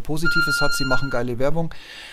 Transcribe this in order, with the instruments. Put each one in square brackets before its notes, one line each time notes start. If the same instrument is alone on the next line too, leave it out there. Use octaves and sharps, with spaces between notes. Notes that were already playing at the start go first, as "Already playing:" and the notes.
[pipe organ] F6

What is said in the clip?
Positives hat, sie machen geile Werbung.